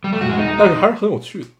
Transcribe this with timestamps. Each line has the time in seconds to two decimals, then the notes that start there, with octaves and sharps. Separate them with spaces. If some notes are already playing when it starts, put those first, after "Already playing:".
0.04 G3
0.13 A3
0.21 F#4
0.29 G#3
0.38 D#4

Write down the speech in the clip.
嗯，但是还是很有趣的。